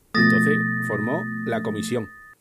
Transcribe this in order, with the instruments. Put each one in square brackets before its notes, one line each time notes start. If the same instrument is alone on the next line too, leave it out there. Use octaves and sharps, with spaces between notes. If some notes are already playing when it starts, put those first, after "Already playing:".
[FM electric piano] B2 F3 A3 [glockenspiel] D#6 A6 A#6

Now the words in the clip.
Entonces formó la comisión,